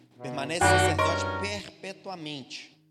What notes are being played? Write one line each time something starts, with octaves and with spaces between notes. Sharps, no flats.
B2
F#2 D#3 F#3 A3 F#4
G2 F#3 C#4 A#4 D#5 C6 C#6